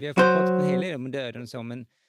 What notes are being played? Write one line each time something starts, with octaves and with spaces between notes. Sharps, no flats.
F#3 C5